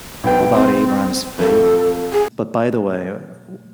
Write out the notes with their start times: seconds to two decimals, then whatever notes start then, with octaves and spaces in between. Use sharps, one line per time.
0.24 B1 B3 G5
0.54 C4 C6
1.39 F2 A4
2.13 G#4